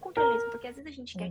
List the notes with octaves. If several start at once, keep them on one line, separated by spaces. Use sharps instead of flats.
A#4